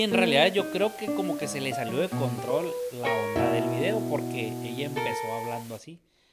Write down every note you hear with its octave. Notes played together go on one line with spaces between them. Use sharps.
A#3
D#4
G5
D4
G#2
F5
F#3
B2
G4
B4
A#4 C#5
B2 E4 E5
A4 A#4